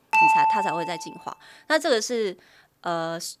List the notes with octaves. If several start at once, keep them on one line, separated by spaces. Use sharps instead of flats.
A5 E7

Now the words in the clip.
你才他才会在进化。那这个是呃